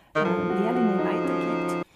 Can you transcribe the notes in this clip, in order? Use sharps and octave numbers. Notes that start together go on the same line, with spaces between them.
D#3 A#4
F3 A4
F#4
F#4
D#4
C#4
D#4